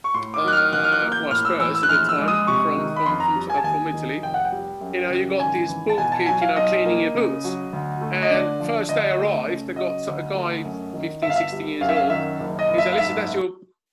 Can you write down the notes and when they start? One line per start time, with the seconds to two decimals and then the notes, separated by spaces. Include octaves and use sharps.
0.04 C#6
0.14 A2 C6
0.34 D6
0.44 F#3 F#6
0.53 F6
0.73 A1 F#6
0.84 F6
0.92 F#6
1.02 A#3
1.12 G6
1.31 A2 F6
1.45 E6
1.59 E3 E6
1.75 E6
1.83 F#6
1.89 A#1 F6
2.09 E6
2.18 G#3
2.28 D#6
2.47 C3 C#6
2.77 D#3
2.96 B5
3.06 F2 C6
3.20 A#5
3.36 G3
3.50 G#5
3.57 A5
3.64 D#2 G#5
3.93 D#3
4.23 F1 G5
4.34 F#5
4.45 G5
4.52 G3
4.81 F#2
5.10 C#3
5.40 G#1 G#5
5.68 E3
5.89 A5
5.97 B2 G#5
6.12 A5
6.26 F#3 G#5
6.41 F5
6.56 B1 D#5
6.86 A#3
7.15 C#3
7.44 F#3
7.73 D2
8.01 A3
8.23 D#5
8.30 D3 D5
8.60 F3
8.89 D2 D#5
9.19 A3
9.47 C#3
9.76 F#3 D#5
10.07 D2
10.35 A3
10.64 F#2
10.93 D#3
11.22 G1 E5
11.30 F5
11.36 E5
11.52 G3
11.81 F#2 F5
11.89 E5
11.96 F5
12.10 D#3 E5
12.40 F#1
12.59 D#5
12.69 F#1
12.78 E5
12.92 F5
12.98 G#2 E5